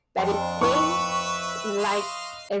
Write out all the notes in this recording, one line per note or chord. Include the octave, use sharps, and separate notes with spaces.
F2 D4
B4 E5 C#6
D#5 F5 C6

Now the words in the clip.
that is thing, like uh,